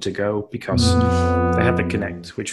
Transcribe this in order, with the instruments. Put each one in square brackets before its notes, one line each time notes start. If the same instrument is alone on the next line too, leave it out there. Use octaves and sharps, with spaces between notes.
[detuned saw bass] F2 [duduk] B3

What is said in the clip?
to go because they had the Kinect, which